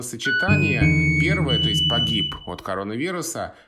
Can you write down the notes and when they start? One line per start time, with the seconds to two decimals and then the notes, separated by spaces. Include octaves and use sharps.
0.25 F#6
0.48 G2 D3 D#7
0.81 E2 D3 D#3 C#7
1.49 F#7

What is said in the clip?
сочетания. Первое, то есть погиб от коронавируса,